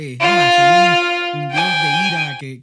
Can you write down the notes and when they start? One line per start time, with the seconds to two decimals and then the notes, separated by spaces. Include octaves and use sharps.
0.20 F4 F5
1.51 G5 G#5